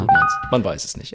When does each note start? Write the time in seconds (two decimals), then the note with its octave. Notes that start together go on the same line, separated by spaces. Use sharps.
0.09 G5
0.15 F#6
0.22 D#6